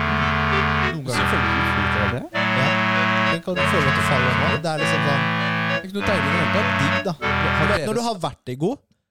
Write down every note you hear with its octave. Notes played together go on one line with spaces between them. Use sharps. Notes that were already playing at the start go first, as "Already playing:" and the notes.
Already playing: E2 D3 A3
A4
G4
F#4
E2 B2 G3 D4
E4
A2 F#3 A3 D5
C#5
B4
C#5
F#2 D3 F#3 A3 C#5
C#5
B4
C#5
A2 E3 A3 C#5
D5
C#5
G2 F#3 A3 B4
A4
B4
C#5
E2 B2 G3 A4